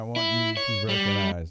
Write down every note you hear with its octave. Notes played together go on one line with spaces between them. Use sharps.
E4
C#5
G3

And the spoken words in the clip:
want you to recognize